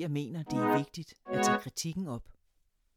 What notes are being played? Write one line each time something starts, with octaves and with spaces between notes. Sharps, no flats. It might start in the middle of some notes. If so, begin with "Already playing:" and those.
G#3 B3 D#4
G#3 B3 F#4 C#5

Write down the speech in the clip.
jeg mener, det er vigtigt at tage kritikken op.